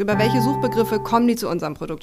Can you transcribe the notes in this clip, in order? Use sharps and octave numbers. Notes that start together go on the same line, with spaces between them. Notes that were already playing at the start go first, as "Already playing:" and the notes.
C2 G4 A5